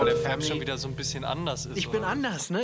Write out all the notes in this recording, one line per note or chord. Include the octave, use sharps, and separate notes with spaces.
D#1 C3 A#4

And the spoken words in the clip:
weil der Fab schon wieder so ein bisschen anders ist. Ich bin anders, ne?